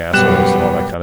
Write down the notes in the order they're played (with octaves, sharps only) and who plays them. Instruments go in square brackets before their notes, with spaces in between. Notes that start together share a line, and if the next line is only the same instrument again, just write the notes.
[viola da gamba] F#2 B2 [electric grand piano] G3 F#6 E7 [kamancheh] B3 G4